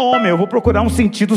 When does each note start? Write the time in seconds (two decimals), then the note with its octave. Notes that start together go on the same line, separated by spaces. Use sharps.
0.13 E5
0.66 E2 C4